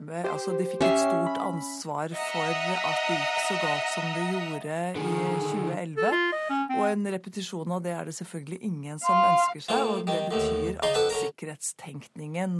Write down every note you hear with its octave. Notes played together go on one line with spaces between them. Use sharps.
G4 C5
C#4 G4 C#5 E5 C7
B5
D#5 E5 F#5 A#5 D#6 E6
D3 D#3 G#4
A4
F4
D#5
C#4
C4
F5 C6
A2 A#3 C4 F4
D#3 G3
D#2 A2 D3
C#3 D#4 D5 D#5 C6
F2 D4 A4 B4 F#5 B5
D3 C#4 A#4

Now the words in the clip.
med Altså de fikk et stort ansvar for at det gikk så galt som det gjorde i 2011. Og en repetisjon av det er det selvfølgelig ingen som ønsker seg. Og det betyr at sikkerhetstenkningen